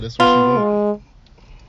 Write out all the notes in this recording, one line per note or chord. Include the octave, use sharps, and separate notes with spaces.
B3 F4
G#3